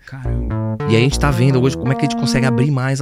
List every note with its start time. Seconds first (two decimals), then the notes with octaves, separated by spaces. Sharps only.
0.25 A#1
0.50 A2
0.80 D3
1.12 A#1
1.32 F3
1.51 E2
1.86 A#3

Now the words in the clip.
Caramba. E aí a gente está vendo hoje como é que a gente consegue abrir mais